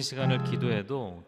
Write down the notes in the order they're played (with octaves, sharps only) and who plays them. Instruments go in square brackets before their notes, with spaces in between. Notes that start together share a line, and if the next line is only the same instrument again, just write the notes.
[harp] C3 F3 G#3 E6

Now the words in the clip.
시간을 기도해도